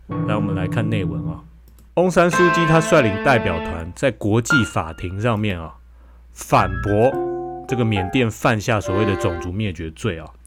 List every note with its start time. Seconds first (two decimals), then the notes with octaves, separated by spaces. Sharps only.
0.09 G#2 C3 D#3 E3 D4 C#6
2.33 A3 C5 E5
4.50 F6
6.58 A#1 G3 E6 G#6
6.87 G6
7.12 C#3 C4 F4 F#5
7.69 G4
7.96 G#4 F5 G5 G#5
8.84 F4 G4 D5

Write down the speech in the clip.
来，我们来看内文啊。翁山书记他率领代表团在国际法庭上面啊，反驳这个缅甸犯下所谓的种族灭绝罪啊。